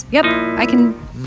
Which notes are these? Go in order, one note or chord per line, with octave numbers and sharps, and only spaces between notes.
A#2 F3 D#4 E4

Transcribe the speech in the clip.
Yep, I can